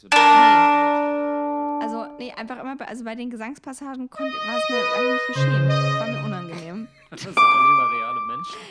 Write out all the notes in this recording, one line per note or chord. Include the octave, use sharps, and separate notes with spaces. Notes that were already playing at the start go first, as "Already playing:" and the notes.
D4 A#4
D#5
B4
A#6
C#3 C5
D#5
D6